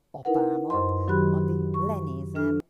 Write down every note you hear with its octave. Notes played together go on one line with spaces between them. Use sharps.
D#4 E4 A#4 B4 F#5
F#2 C5 D#5 C6
D#3 F#3 F#4 G4 B5 F#6
C#6
D4 A4 F6